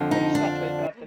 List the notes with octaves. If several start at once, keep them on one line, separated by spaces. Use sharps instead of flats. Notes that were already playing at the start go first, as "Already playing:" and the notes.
Already playing: F2 D3 F3
D#4
D4